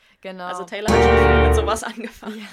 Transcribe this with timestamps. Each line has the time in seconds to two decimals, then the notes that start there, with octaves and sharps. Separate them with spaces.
0.88 D2 A#2 A3 F#4 G4 A#4